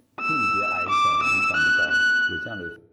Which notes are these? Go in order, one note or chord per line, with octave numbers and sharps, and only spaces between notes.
E6
D6
E6
F#6
F#6